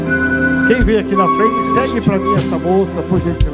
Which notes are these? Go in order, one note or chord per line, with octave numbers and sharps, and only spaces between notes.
F#6
C#6
C#6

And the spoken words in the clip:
Quem veio aqui na frente, segue para mim essa moça, por gentileza.